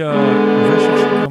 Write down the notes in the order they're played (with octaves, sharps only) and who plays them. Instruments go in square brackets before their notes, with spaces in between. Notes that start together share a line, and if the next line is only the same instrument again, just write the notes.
[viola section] D3 G#3 B3